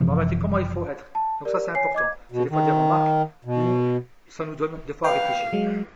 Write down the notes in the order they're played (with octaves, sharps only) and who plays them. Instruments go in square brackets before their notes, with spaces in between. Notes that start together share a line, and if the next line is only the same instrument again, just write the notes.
[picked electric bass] F#1 C3 E3 F3
[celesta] A5
G4 A#4 D5
C#5 G#5 C7
D#5 D6 G#6
[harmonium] B2
D#3
B2
[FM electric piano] B4 G5 [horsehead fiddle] F5
[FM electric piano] F#3 G#3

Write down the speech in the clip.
Mais en vérité, comment il faut être Donc ça c'est important. C'est des fois des remarques où ça nous donne des fois à réfléchir.